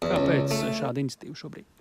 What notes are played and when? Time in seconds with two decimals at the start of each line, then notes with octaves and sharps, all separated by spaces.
0.02 E2
0.16 C#2
0.51 A3